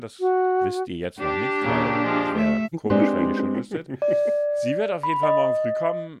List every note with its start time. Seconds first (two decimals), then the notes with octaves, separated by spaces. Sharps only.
0.20 F#4
1.20 D4 G4
1.61 A#2 C#3 A#3
2.03 F3 G#3
2.35 A3 E5
2.90 G#3 C4 D4 G4 B4 C5
4.02 D5
5.03 B5
5.23 D#5